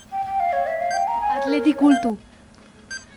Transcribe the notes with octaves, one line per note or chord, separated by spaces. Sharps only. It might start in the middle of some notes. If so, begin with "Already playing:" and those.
G5
G5
F5
C#5
E5
F5
G5
A#5
G#5
C#5
A#4
C#5
G5
F5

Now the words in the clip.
Athletic Cultu.